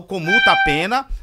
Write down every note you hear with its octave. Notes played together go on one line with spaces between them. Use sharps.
G5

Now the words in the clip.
comuta a pena.